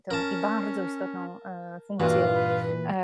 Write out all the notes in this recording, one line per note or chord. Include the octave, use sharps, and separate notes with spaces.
C#4 A#4 A5
G2 A#2 E3 F4 F#4
B4